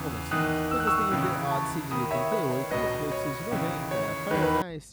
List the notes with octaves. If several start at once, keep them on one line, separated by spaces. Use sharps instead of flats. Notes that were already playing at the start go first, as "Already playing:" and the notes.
Already playing: E2 C#3 E3
E2 D#3 D#6 F#6
E6
F#6
C#6 E6
D#2 C#3 E3
A5 C#6
D#2 D#3 B5 D#6
C#5 E5
B4
C#5
C#2 B2 B4 D#5
C#5
D#2 C#3 E3
C#5
E2 D#3 B4
B4